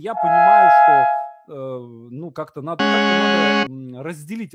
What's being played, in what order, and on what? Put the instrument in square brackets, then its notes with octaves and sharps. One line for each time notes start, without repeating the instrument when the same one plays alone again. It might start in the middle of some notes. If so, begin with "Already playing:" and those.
[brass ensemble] E5 F5 G#5
[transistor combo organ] G#3 C#4 F#5